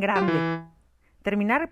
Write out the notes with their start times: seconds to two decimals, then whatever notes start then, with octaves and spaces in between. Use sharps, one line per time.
0.16 G4
0.22 F4
0.28 E3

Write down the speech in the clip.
grande. Terminar,